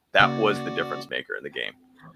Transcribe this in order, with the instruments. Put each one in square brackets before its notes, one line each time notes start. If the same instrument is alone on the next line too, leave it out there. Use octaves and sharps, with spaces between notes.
[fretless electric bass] C#3 A#3 [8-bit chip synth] F#4 D5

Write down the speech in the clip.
That was the difference maker in the game.